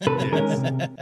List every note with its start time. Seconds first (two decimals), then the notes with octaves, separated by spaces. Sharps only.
0.07 C3 A4 B4
0.32 D#3 G#3 C#4 G#4 A#4
0.57 C3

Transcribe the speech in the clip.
yes.